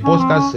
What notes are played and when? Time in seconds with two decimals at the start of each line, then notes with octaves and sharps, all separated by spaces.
0.04 C#4
0.19 C4
0.34 C#4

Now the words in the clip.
podcast